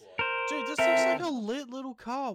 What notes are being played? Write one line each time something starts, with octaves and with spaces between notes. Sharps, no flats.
A#4 C5
C4 A4 A#4 E5